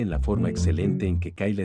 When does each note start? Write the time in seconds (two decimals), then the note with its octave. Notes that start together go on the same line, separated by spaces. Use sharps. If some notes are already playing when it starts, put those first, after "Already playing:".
0.12 C2
0.35 A#2 F3 A3
0.57 F2
0.80 C#3 F#3
1.04 F2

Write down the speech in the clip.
en la forma excelente en que Kyla